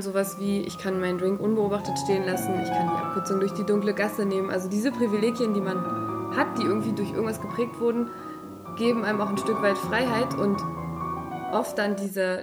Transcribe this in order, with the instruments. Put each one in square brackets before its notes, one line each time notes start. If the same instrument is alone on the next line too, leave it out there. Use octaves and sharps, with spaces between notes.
[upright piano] F3 D6
F2
F3 D#6
F2 E6
F3 D#6
C#3
F2
A5
C#3 G#5
F3 G5
A2 F#5
F3 F#5
G#5
F3
D6
F3 E6
E6
F3 D#6
F3 D6
F3 C#6
G#2 D6
C#6
F3
D6
G#2 D6
G#2
A#2 B5
D#6
F3
D#6
F3 D6
D6
F3
D#6
A2 D#6
D#6
F#3 D6
D6
F#3 D#6
A2 D#6
C#3
F2
F2
C6
F2 C#6
D#3 D#6
F#3 E6
D#3 D#6
G2
F3 D6
C#6
C3 D6
C3 C#6
D6
C#6
D6
C3
C#6
D6
C#6
F#3 D6
C#6
F2
C#3 D6
C#3 C#6
E2 C#6
E2 C6
D6
F#3 C#6
G5
E2
F#5
F#3 E5
D5
F#3 C#5
D5